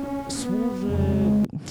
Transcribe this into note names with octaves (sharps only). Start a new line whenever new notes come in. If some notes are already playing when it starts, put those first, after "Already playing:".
Already playing: C#4
B3
F2 C#3 G#3